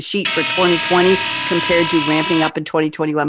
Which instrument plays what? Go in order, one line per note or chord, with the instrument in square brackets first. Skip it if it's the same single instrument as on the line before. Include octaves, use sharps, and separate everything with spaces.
[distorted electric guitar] D#4 E4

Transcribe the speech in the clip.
sheet for 2020 compared to ramping up in 2021?